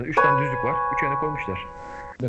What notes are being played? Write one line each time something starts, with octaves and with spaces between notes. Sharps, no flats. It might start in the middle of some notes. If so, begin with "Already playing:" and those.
B4 C#5 G#5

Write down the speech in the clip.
3 tane düzlük var. 3 yöne koymuşlar. De